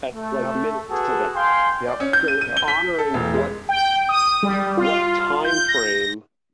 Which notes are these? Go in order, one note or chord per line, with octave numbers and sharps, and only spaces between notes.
A3
B3 F#4 G#4 A4 F#5
F5 G5 G#5 C6
D5
C#4
G6
D#7
D#7
G7
B6
A4
E1
G#3
G5
D#6
G3
F4
G6
A#6